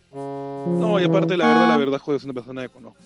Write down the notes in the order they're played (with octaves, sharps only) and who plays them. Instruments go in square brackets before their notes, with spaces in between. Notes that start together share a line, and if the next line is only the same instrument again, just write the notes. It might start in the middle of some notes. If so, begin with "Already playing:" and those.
[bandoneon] C#3
[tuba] F3
E3
[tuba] A#3 [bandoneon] F#5 G#5 C#6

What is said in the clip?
No, y aparte, la verdad, la verdad, joder, es una persona que conozco.